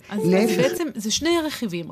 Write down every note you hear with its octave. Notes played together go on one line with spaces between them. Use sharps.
A4
F#4
F4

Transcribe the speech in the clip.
אז, להפך... אז בעצם זה שני רכיבים.